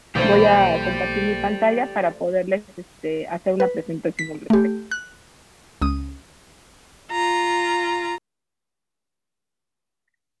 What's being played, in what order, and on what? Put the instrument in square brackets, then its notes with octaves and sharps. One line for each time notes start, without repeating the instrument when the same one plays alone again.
[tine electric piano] B1 A#3 D6 [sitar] E3 A3 C5 [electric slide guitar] G4 D5
[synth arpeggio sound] B4
B6
A3 G4
F#6
C#2 D#6
[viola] F4 A#5